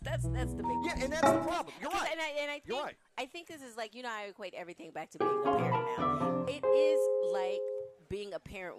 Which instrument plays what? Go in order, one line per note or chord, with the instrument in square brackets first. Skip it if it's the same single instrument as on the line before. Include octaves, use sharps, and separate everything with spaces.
[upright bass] B1
[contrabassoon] E3
[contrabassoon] E2 [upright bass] F#3 A#3
[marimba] A#5
[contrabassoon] E2 [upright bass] B3
[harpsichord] C#4 E4
[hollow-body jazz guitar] G4 G#4
D#2 C#4 G#4 C#5 F5 C6
B2 F3 A#3 B3
A#4 A5 B5
E2 D3 D5 E5
F2 C3 D4
[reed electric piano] G#4 C5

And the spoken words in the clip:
That's that's the big Yeah, question. and that's the problem. You're right. And I, and I think You're right. I think this is like you know I equate everything back to being a parent now. It is like being a parent